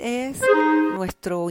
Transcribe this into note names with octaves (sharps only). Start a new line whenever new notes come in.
C5
G#4
D#4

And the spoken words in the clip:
es nuestro